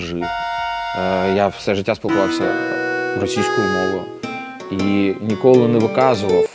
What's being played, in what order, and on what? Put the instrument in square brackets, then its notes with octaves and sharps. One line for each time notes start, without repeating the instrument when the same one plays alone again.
[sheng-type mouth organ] F5 F#5 A#5
[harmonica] B3 [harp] E4 [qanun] D#5 A#5 C6
[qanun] B2 F#3 A#3 [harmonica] F#4
[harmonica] G#4
[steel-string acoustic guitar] C4
F#3
C4
F#3
D3
G3
A#4
G3
A4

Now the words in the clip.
жив. Е, Я все життя спілкувався російською мовою і ніколи не виказував.